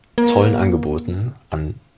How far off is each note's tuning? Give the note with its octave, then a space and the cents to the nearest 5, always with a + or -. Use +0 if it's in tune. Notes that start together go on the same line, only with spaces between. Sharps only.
A#3 +30